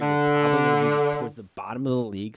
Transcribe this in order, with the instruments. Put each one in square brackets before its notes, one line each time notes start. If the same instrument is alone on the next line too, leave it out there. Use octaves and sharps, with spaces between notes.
[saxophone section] D3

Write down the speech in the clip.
You're probably going to be the, towards the bottom of the league.